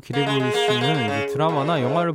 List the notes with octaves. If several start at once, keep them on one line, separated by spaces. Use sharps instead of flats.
A#3
G#3
G#3
A#3
G#3
A#3
A#3
C#3
A#2
G#2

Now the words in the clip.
기대보이 씨는 이제 드라마나 영화를